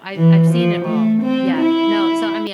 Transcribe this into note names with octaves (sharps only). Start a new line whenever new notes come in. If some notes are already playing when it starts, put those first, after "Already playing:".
E3
F3
A3
C4
E4